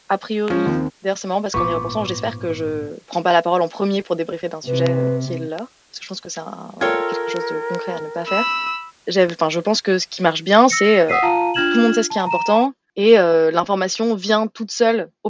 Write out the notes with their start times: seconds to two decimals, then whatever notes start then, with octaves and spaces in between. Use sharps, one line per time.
0.50 F3 C#4
0.66 D#2 C4
1.54 A#1 G#2 F3 B3 C#6 D6
4.67 C3 B4
6.81 F4 A4 A#4 C#5 G5 G#6
8.28 B5 E6
10.70 E6 A#6 C#7
11.08 F#5 D#6 E6 B6 C7 D#7
11.22 F4 F5 A5 A#5 D#7
11.54 D4 F4 F6 G#6 E7 F#7
12.10 A5
12.26 A#5 E7